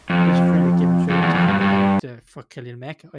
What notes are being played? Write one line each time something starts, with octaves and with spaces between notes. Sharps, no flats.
F2
F2
E2
F2
G2
G2